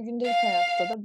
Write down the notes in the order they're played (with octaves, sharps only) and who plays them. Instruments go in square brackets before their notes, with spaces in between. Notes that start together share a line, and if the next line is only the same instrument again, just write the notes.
[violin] F5